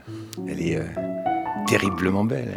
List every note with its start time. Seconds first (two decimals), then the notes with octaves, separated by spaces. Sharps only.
0.07 A2
0.37 F#3 C#4
0.66 A2
0.96 F#3 C#4 E5
1.26 E3 F#5
1.46 A5
1.56 G#3 D4
1.66 C#6
1.85 E3 D6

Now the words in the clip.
elle est, terriblement belle.